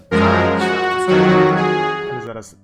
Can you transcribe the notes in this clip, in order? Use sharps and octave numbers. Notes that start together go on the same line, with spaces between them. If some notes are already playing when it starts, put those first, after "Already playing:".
F#2 F3 G#3 A#4
F#4
F2 D#3 F#3 F#4
G#4